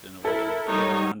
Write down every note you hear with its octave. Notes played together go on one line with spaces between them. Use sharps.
E4 A4 A#4
G3 D#4 C#5